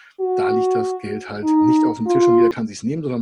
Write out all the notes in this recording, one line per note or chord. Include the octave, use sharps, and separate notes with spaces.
F#4
D#4
F4